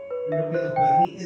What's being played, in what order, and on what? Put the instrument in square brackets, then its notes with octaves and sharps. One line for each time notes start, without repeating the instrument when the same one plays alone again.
[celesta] B4
E5
C5
G5